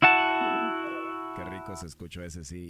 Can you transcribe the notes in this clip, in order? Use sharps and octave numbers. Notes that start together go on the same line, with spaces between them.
E4 F#4 F#5 A5